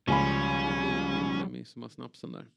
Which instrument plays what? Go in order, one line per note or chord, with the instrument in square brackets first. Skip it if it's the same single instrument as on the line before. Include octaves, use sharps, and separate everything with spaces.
[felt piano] C#2 G#5 B5 [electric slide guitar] F3 G3 [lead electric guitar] C#4